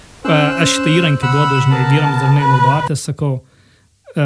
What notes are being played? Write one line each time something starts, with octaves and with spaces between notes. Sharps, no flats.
C#4 C5 E6 F#6
C#3 F#5 B5 E6
B3 A#4 A5
B4 F#6